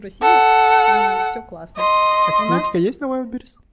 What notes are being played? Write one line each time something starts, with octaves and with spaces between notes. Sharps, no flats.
A4 F#5
D#5 C6